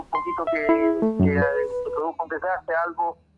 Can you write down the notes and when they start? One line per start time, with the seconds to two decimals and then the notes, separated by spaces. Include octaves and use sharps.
0.15 C6
0.47 E5
0.69 E4
1.02 A3
1.20 F#2
1.42 B4